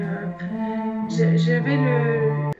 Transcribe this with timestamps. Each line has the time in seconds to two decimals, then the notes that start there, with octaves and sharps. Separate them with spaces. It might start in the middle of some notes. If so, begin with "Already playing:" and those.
Already playing: F3
0.50 A3
1.06 E3
1.61 D3
2.17 D3